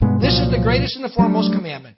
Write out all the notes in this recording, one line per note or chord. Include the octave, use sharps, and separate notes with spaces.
G2 B2 G#3 B3
C2 A#2 F3 F#3
F#3 G3 A3 D4